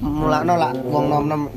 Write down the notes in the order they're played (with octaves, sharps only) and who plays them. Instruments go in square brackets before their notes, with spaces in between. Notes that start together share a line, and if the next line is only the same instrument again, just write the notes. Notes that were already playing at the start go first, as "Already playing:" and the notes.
[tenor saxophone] C3
A#2
B2
C3
B2
C3
C#3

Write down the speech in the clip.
Mulakno lak wong nom-nom